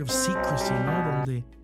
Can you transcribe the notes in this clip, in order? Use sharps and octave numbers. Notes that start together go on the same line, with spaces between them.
C4
B1
G3
B2